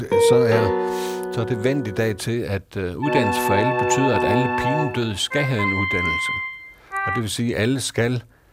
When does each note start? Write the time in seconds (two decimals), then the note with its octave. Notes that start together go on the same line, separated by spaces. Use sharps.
0.12 A#4
0.51 F#3 B3 A5
3.03 B2 A5
5.31 C5
5.59 C6
6.92 G4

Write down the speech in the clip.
så, er, så er det vendt i dag til, at øh, uddannelse for alle betyder, at alle pinedøde skal have en uddannelse. Og det vil sige, at alle skal